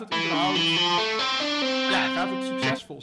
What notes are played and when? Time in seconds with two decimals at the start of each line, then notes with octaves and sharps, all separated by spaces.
0.12 E3
0.33 D3
0.55 E3
0.76 F3
0.98 A3
1.19 C4
1.40 D4
1.62 C4
2.62 C3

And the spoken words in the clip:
het überhaupt... Ja, gaat het succesvol